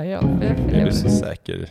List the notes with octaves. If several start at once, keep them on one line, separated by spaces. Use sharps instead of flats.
D1 C#3 F3 C#4
E1 E2 C3
F1 B1 F2
D#3 G#3
G#1 E2
G2 B2 F#3 G#3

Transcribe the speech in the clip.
är jag för Är du så säker?